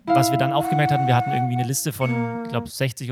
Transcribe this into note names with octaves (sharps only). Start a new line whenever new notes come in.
E4 F5
F#5
A#3 C#7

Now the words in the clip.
Was wir dann auch gemerkt hatten, wir hatten irgendwie eine Liste von, ich glaube, 60